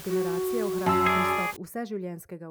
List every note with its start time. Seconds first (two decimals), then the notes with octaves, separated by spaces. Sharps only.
0.08 F#4
0.86 F#2 A5 E6
1.06 G#4 D5